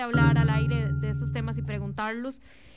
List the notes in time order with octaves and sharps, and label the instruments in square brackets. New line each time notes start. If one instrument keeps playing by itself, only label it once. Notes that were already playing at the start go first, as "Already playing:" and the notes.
[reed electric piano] D#2 C#3 F6